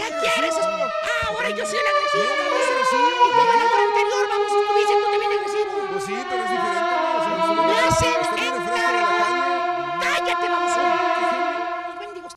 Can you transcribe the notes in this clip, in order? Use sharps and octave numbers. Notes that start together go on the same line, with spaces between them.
E5
E5
D#5
D5
C5
B4
A#4
G#4
G4
F#4
F4
E4
E4
F4
F4
F4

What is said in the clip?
¿Qué quieres? agresivo. Ah, ahora yo soy el agresivo, Viene muy baboso. agresivo, Y toda ¿por la hora anterior, vamos, estuviste tú también agresivo. Pues sí, pero es diferente, güey. O sea, usted viene, Me hacen usted viene fresco de la calle. ¡Cállate, baboso! ¡Oh, qué genio! Con los mendigos